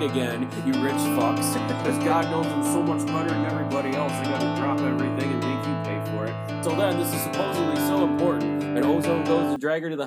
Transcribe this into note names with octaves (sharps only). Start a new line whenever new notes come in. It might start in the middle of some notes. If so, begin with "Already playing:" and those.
Already playing: A2 C4 E4
E3
A2
E3
A2 D4
C4
E3
A3
A2
C4
E3 C4
A2 E4
D4
E3
A3
A2 C4
E3 D4
A2 D4
E3 C4
A2
E3 C4
A2 D4
E3
A2 C4
E3 A3
A2 C4
D4
E3
D4
A2
E3
A2
E3 E4
A2 E4
E3
A2
E3
A2
E3 D4
A2 C4
E3 C4
G2 A3
D3 C4
G2 E4
D3 D4
G2
D3
G2
D3
G2
D3 A3
G2 C4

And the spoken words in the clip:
again, you rich fucks. Because God knows I'm so much better than everybody else. I got to drop everything and make you pay for it. So then, this is supposedly so important, and Ozone goes to drag her to the